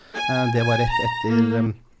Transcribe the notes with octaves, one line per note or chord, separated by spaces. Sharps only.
G#5
G#5
A#5
A#3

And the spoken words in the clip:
Eh, det var rett etter,